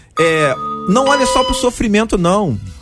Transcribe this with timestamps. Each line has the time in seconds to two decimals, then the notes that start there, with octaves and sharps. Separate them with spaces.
0.17 D#6
0.42 D2
1.07 C4 B5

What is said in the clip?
é, não olhe só para o sofrimento, não.